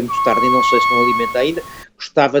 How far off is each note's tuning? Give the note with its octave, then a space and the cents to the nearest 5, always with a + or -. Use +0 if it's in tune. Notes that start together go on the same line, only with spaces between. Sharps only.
C#6 -15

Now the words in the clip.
muito tarde, e não sei se não alimenta ainda, gostava